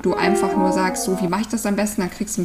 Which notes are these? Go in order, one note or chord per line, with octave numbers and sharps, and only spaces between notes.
G#4
F4 G4
C#4 D#4
B3 C#4
A#3 C4
A3 B3